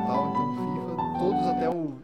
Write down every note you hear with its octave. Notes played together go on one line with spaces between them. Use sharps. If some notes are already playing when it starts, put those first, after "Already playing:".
Already playing: A2 G3 F#5 A5
C#4 B5
B2 B5
F#3
B3
E2 A5
G5
D3
F#5
F#3
F#5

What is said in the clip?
tal. Então, FIFA, todos até o.